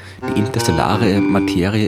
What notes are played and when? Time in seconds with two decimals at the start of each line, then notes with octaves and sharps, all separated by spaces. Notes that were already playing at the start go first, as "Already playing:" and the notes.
0.22 C3
0.57 A#2
0.89 F#2
1.13 G2